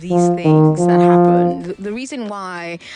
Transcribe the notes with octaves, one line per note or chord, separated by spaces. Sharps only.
F3
D#3
F3